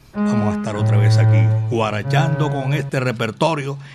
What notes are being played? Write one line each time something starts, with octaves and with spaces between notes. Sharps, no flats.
G#3
A2
C#3